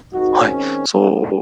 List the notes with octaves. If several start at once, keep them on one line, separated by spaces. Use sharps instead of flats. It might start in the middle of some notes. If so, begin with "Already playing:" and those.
D#3 G#3 C4 D#4 F#4
C#4